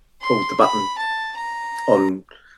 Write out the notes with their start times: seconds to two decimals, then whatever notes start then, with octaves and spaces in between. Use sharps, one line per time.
0.22 C6
0.60 B5
0.98 A5
1.36 A#5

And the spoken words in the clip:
pulled the button on